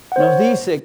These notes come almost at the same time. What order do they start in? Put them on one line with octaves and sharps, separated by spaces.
F#5 C5 C#5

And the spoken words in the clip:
nos dice